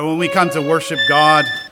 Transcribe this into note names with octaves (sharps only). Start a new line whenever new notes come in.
C#5
A6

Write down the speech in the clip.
when we come to worship God,